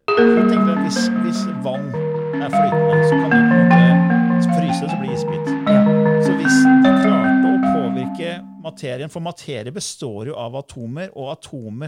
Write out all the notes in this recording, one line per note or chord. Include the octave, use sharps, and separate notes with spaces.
G#4
A#3 A#4
G3
G3
C#4
A#3 C5
G3
G3
C#4
G3 C#5
D#3
D#3
C#4
G3 F5
D#3
D#3
C#4
A#3
F3
F3 G5
C#4
A#3
F3
F3 F5
C#4 G5
G#3 G#5
D#3
D#3
C#4
G#3 D#5
D#3
D#3
C#4
C4
C4
G3 C#5
G3
C4
C4
G3 F5
G3
C#4